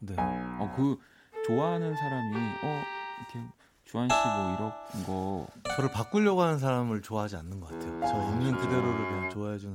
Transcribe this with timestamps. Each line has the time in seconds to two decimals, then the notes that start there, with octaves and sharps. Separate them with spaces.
0.18 B1 G#5
1.33 A4
1.93 A5
2.33 G4 A#5
4.10 D4 E4 G#5 A5
5.65 D5 F#5
7.70 E2
8.02 F5 G#5
8.52 F#2 F6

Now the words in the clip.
네. 어그 좋아하는 사람이 어 이렇게 주한 씨뭐 이런 거 저를 바꾸려고 하는 사람을 좋아하지 않는 것 같아요. 저 아, 있는 진짜요? 그대로를 그냥 좋아해 준